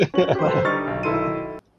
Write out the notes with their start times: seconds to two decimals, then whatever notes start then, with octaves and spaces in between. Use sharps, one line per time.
0.14 C#4 F#4 F#7
0.35 G4 B4 C5
0.48 A4 B4 C5
0.65 D3 G3 D#4 C#6 F6 A6
0.87 B1
1.03 B1 D#3 E4 A4 C6 D#7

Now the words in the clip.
But uh,